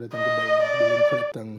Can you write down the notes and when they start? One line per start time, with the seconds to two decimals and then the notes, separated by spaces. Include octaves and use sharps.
0.16 D#5
0.63 D5